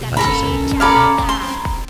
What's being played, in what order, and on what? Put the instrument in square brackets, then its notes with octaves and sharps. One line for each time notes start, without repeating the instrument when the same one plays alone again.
[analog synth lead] C#4 [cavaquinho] A4 A#4 B5
[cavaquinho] A4 D5 F5 [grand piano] A#5 B5 G#6
[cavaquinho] C6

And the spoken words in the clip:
país entero.